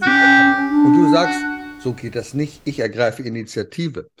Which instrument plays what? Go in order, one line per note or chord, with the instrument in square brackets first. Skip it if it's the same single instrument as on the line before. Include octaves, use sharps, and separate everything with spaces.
[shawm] F#4
[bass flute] C#4 [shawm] G4
[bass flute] D4
[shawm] F#4